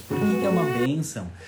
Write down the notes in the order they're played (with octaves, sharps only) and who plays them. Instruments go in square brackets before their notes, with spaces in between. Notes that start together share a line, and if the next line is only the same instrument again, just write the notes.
[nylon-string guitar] C#3 [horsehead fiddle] F#4
[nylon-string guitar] G#3
B3
C#4
A3